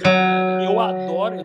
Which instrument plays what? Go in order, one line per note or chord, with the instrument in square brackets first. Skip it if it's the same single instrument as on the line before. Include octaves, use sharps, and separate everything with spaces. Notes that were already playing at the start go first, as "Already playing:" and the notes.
[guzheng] F#3